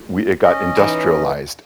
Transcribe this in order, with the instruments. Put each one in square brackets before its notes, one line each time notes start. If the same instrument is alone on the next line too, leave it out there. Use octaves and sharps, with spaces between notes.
[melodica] C#4 D#5
[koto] E3 D#4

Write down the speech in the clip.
we, it got industrialized,